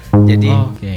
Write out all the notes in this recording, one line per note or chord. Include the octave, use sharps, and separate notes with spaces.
G#2